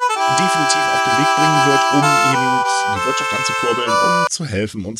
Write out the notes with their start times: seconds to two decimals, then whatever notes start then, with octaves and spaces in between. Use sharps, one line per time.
0.01 B4
0.09 A4
0.16 E4 G4
1.91 G4
2.02 F4 A4
2.33 G4 B4
2.64 G4 B4
2.95 A4 C5
3.87 B4 D5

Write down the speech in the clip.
definitiv auf den Weg bringen wird, um eben die Wirtschaft anzukurbeln, um zu helfen und